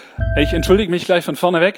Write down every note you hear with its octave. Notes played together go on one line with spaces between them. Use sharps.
A#1 E2 G#2 E5 G6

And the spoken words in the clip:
Ich entschuldige mich gleich von vorne weg.